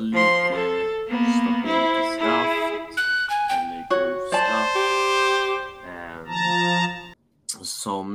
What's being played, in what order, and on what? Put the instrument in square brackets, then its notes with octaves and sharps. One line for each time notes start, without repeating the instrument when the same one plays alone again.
[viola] F3 C6
A4
A#3 B3
E4 C5
E4 G#4
[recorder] F#6
G#5
G5
[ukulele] F#4 C#5
[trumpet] C5 [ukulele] D5 A5
[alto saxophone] G4
[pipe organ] F3 A5 A#5